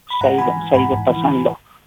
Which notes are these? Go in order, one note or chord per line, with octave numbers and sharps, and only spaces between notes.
B5
G#2 F#5 A#5
E3 G#5 B5
E3
G#2 G#5 B5
G#2
E3
E3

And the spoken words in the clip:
se ha ido, se ha ido pasando